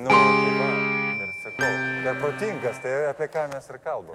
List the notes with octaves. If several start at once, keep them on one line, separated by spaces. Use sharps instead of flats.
C#3 G#3 G4 G#5 C6 D7
C3 G6 A6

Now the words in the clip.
Nu, tai va. Ir sakau, per protingas, tai apie ką mes ir kalbam.